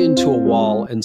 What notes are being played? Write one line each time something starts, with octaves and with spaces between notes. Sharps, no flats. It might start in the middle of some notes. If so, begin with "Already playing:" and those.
Already playing: C4
F4
G#3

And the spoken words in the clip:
into a wall and